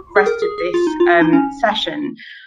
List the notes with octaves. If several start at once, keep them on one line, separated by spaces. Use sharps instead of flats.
G#4
A#4
G#4
G#4
F4
D#4
F4
D#4
C#4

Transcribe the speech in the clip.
rest of this um, session.